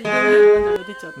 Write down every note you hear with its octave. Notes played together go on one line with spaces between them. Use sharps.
G#3